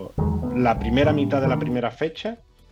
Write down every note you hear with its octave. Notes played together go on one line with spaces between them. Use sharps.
E2 D#3 F#3 G#3
D2 B3
C2
A2 C#3 G3
D2 D#3 A#3 D4